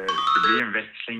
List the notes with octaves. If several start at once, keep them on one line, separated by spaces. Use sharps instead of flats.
C#6
D#6
E6
F#6
A4 E6 G#6